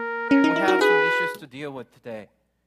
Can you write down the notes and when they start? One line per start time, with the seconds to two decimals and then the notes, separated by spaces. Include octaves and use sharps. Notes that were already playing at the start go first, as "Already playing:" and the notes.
Already playing: A#3 A#4
0.29 C#4 A#4
0.44 D#4
0.56 E4
0.68 F#4
0.81 G#4 B4